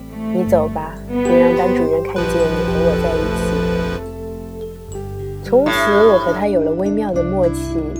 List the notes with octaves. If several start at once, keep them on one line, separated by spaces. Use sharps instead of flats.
A3
B3
A#1 F3 B4
A2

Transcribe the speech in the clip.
：“你走吧，别让班主任看见你和我在一起。”从此，我和他有了微妙的默契，